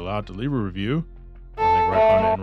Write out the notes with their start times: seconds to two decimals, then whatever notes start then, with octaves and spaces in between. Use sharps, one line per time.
1.58 A4
1.92 A3